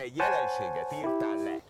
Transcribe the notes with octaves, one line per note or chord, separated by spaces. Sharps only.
C5 C#5 F#5 G#5 A5
E4 G4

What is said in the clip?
egy jelenséget írtál le,